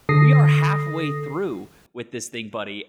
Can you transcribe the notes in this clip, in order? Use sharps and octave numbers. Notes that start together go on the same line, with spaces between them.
D3 A4 D#6 A#6 C7